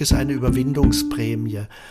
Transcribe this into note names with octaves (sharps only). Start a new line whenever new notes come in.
D4
C4
D4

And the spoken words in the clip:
ist eine Überwindungsprämie.